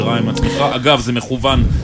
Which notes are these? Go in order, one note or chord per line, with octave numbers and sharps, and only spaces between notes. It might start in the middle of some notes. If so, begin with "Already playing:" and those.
Already playing: C#3 F#3 B3 A#4
A#4
C#5